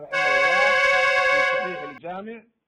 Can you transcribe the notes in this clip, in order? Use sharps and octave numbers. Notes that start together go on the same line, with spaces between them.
C5 C#5 F#5